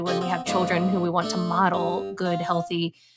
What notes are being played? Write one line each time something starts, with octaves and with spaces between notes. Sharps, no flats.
C#3 D4 G4 A4 D#5 G#5
B3 C4
B1 G#2 F3 G#3 B4 D5
A3 D4 A4
G2
F4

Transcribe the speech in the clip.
when we have children who we want to model good, healthy